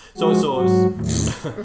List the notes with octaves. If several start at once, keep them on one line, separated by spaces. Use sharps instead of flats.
F3 G#3 F#4
G#2 F#3 F#4
D#2 A2